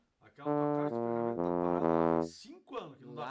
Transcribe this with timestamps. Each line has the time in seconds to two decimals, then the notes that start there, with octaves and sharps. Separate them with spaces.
0.46 D3
0.91 A#2
1.36 F2
1.80 E2